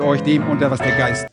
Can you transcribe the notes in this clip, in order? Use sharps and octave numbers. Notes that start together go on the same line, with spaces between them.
G#2 C#3 E3 B4 C5
F#2 A#2
E1 C3 A4 C#5 E5